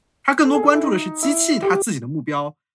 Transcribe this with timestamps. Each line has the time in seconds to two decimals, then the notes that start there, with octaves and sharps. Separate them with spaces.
0.44 A4
0.54 G#4
0.63 A4
0.74 E4
0.83 D#4
1.23 E4
1.62 G4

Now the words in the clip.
它更多关注的是机器它自己的目标